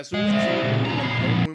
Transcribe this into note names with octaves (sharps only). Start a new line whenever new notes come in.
G#3 D#5
C4 E4
A#2 C#3
E2 A#5
C#5 B5
F2 A#2